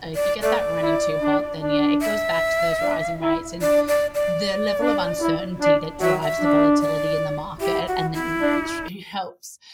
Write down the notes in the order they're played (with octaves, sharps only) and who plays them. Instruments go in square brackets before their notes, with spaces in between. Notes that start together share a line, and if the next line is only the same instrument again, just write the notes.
[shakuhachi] D5
[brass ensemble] A3 [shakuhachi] D5
[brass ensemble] E4
D4
D4
[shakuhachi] E5
[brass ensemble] D4
E4
[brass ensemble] D4 [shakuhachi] D5
[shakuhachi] D5
D5
[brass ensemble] D4
E4
D4
[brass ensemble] F#3 [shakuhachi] E5
[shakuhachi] E5
[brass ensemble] D4
[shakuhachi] D5
[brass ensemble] E4 [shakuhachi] G4
[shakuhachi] F#4
E4
[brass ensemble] D4